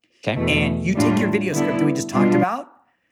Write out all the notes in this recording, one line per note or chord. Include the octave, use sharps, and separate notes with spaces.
E2 B2 A3
A2 G3 D4 F4
D3 G3 B3 E4
B2 G3 D4 F4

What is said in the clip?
Okay. And you take your video script that we just talked about.